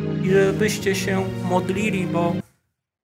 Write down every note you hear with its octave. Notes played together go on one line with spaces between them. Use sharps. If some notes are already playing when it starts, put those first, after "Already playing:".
Already playing: F#2 D#3 G#3 G#4
A#2 F#3 A#4
G#2 D#3 F#3 C5